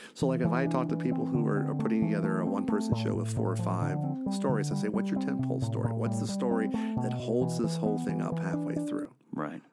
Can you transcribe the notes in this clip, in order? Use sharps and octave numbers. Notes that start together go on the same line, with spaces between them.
E3
E3
D4
E3
C4
D3
C4
A3
E3
A3
C4
A3
A2
A2
A2
F3
D3
C4
G3
D3
G3
G3
C4
C3
A2
A2
G3
G3
C4
A3
B2
B2
E3
E3
B3
E3
E3
D4
D4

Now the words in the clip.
So, like if I talk to people who are, are putting together a one person show with four or five stories, I say, "What's your tent pole story? What's the story that holds this whole thing up halfway through?" Right.